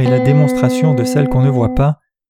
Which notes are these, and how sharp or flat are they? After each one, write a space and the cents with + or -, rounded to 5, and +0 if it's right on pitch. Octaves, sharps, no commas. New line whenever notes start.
B3 +45